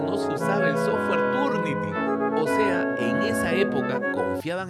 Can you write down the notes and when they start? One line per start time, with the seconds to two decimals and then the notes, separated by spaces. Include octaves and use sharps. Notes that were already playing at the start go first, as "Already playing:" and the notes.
Already playing: F#2 D#3 A3 C#4
0.14 G#4
0.39 C#2 C#3 E3 A3 C#4 B4
0.57 C#5
0.74 B4
0.90 E2 B2 G#3 C#4
1.42 G#2 E3 G#3
1.93 F#2 E3 A3 C#4 A4
2.07 G#4
2.19 G#4
2.32 A4
2.45 B2 A3 C#4 B4
2.71 C#5
2.97 B2 A3 C#4
3.48 C#2 B2 G#3 B3
3.83 A4
3.92 B4
3.99 G#2 F#3 C#4 C#5
4.17 B4